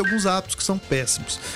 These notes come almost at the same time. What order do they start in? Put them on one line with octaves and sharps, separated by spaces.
G6 A#6 G#6